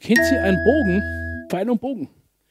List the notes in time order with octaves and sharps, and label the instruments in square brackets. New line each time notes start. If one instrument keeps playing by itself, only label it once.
[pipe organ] E2 [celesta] E4 E5 [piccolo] G#6 [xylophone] A#6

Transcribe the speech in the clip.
kennt sie einen Bogen, Pfeil und Bogen.